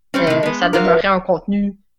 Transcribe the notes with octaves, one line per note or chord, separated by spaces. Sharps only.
G3 C4 C#4
A2 C3
G#3 B3
D4
F#3 F4 A#4
B4 E5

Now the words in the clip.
euh, ça demeurerait un contenu